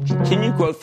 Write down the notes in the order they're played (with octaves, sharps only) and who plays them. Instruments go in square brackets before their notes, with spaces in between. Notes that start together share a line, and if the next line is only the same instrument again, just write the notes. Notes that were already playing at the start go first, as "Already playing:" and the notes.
Already playing: [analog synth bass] C#3
[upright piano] F#3
F3
F#3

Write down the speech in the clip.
with continued growth